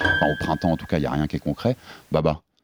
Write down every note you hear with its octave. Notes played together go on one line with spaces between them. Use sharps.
G6 G#6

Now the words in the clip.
Enfin, au printemps, en tout cas, il n'y a rien qui est concret. Baba,